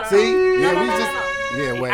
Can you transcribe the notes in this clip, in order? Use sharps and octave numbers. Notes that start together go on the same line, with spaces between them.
F#4
C#5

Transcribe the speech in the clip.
no. See, no, yeah, no, we no, just. No, no. Yeah, wait.